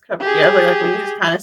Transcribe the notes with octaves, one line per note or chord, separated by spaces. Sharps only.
G4 G#4